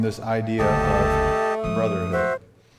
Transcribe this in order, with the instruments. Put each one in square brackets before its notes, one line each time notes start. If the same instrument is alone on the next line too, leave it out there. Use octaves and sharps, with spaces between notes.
[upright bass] F#1 D2 [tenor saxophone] A3 [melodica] G4 D#5 A5 [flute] A4
[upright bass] F3 G#3 [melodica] D#6
[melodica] F#4 E5 [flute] C5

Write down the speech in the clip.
this idea of brotherhood.